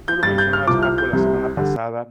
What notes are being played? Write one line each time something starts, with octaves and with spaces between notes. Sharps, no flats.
G6
G2 G3 A6
G6
F6
C2 C3 F3 D6
F6
G6
C2 C3 G3
D3 G3